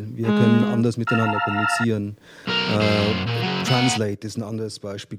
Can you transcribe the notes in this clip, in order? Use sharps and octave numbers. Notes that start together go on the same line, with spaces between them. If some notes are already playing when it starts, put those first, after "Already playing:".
G#3
F5 A5 A#5 E6 F6
B1 A#4
F#2 C5
A#2
C#3 F#3
A#3 F#5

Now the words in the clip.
Mhm. Wir können anders miteinander kommunizieren. Äh, Translate ist ein anderes Beispiel.